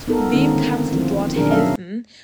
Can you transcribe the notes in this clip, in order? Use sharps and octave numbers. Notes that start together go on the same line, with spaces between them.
B3 D#4 F4 A4 A#4
D#3 G#3 A#3 C4 C#4 D#4
D3
F3 C4 E4 F4
B2 D#3 F#3 D4 G#4 A#4
F#3 C#4 E5 F5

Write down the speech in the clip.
Wem kannst du dort helfen?